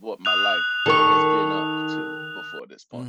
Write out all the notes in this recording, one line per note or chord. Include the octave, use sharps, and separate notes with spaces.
D#6 F#6 F7
D#3 A4 A#4 C#6